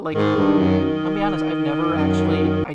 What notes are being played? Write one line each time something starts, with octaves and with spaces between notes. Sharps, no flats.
G#2 D#3
G2
F#2
F#2